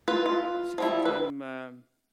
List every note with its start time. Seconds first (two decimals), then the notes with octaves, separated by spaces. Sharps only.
0.08 F4 B4
0.26 F4
0.78 F3 G3 E4
1.05 B4